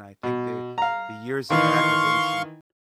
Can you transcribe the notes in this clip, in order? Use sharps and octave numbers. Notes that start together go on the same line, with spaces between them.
B2
F5 A#5
D#3 E3 D#4 F5 C6 C#6